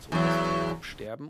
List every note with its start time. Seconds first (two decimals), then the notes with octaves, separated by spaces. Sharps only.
0.12 E2 F#3